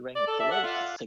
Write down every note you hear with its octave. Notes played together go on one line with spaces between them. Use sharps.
D5
A4
E5
F#5
F4